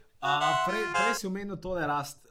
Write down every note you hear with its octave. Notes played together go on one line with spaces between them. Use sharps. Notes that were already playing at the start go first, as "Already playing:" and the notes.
F#4
E5 F#5 C6
F4
G#4 C5 F5